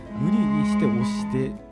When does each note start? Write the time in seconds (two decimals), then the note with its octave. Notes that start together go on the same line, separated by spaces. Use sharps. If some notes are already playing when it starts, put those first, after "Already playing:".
0.12 G#3